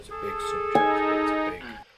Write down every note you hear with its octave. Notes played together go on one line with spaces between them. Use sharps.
G#4 A4
D#4 G#5